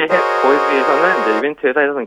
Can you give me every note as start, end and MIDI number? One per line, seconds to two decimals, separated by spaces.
0.09 1.39 66
0.09 1.39 68
0.09 1.39 70
0.09 1.39 72
0.09 1.39 73
0.09 1.39 75